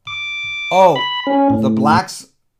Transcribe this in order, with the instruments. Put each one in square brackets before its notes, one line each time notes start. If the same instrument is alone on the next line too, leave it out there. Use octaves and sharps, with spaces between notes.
[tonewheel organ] D6
B5
C#4
A2